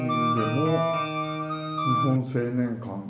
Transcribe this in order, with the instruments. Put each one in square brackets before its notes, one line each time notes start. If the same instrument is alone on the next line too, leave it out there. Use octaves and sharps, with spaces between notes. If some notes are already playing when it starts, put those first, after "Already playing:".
Already playing: [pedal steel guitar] D#3
[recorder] D6
[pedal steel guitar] D#3 [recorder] D6 D#6
[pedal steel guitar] E3
D#3
[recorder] D#6
D6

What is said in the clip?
でも日本青年館